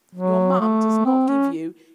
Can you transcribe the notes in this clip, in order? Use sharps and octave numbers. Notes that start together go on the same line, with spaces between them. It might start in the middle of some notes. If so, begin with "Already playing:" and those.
F#3
A3
C4
C#4